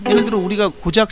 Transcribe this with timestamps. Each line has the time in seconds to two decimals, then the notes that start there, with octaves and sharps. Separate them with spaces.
0.06 B3
0.12 G#4
0.18 B4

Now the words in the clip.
예를 들어 우리가 고작